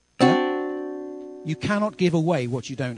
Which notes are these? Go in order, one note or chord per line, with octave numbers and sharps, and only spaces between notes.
C4 D4 F#4